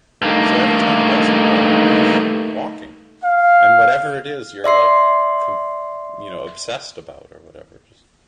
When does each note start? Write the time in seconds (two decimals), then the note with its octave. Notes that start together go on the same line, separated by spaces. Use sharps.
0.22 G2 A3 A#3 D#4
3.23 F5
4.64 D5 E5 C6 C7